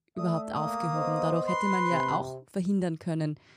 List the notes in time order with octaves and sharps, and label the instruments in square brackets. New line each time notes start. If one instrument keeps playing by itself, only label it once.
[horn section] A3 D5 E5 [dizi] D#6
[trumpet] A#3 [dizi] D#6
[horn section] B3 C5 D#5
[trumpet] B4 [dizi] C6
[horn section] C3